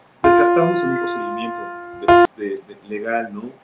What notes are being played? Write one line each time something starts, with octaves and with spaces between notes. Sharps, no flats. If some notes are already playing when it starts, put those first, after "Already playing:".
F4
F4